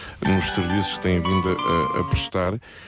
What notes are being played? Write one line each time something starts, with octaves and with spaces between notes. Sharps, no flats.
B3 G5 A5
G3
F#5 G#5
D4
G5 A5
B3
G3
G3
B3 B5 C#6
D4
A#3 C6 D6
A#3
C#3
A#3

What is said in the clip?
nos serviços que têm vindo a, a prestar,